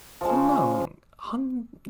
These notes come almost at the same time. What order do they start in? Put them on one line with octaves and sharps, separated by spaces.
F3 G#3 C#3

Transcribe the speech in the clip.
こんなん反